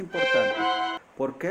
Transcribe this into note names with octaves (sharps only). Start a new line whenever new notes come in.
C5 G5
E4 F#5 C6